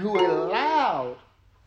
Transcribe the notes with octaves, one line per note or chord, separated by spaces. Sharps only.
F4 F#4 A4 A#5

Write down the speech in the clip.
who allowed,